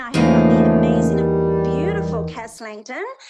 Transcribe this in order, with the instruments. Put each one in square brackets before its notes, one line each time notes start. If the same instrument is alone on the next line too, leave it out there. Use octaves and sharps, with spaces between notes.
[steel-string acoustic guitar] E2 A#3 D#4 [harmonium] C#3 F3 A3
[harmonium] G3